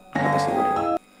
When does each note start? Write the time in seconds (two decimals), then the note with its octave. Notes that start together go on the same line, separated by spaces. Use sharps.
0.15 G1 D3 C#4 F5 A#6
0.51 G#4 B4 G5
0.76 E4 D#5 F5 E6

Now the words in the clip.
kata si Udin